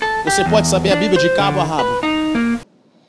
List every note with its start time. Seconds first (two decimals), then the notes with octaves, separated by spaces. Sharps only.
0.02 A4
0.27 G4
0.46 E2
0.91 D4
1.16 C5
1.39 D3
1.79 B4
2.03 D#4
2.35 A#3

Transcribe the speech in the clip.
você pode saber a Bíblia de cabo a rabo.